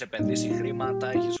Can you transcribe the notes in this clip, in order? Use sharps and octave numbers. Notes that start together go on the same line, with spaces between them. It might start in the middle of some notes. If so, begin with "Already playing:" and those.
A#2 G3 D#4
F4
G4
F4